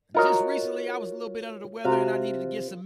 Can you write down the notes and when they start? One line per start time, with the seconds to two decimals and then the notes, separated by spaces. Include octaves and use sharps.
0.14 D#4 F4 F#4 A#4 C#5 D#5
1.85 C3 F4 F#4 F5